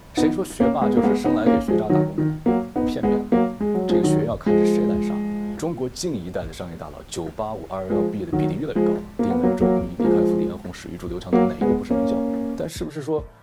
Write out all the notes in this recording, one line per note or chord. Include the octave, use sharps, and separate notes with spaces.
B3 D#4
A#3 C#4
G#3 B3
A#3
G#3 B3
B3 D#4
A#3 C#4
F3 G#3
D#3 F#3
D#3
F#3 A#3
B3 D#4
G#3 B3
F#3 A#3
G#3
F#3
F3 G#3
D#3 F#3
F3 G#3
F3 G#3
D#3 F#3
F3 G#3
A#3
B3
F#3 A#3
F#3 A#3
A#3
F3 G#3
F#3 A#3
G#3 B3
A#3 C#4